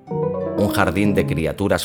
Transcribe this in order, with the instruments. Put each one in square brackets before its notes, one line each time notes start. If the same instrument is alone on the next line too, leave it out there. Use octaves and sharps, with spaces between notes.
[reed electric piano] F#2 D#3 F#3 A#4
B4
C#5
E4
D#4
C#3 G#3 C#4